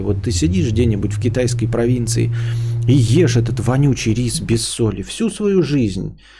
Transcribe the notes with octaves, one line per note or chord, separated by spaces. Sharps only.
G2
G2
F2
F2
G2
F2
A#2
G#2
C3
A#2
C3
E3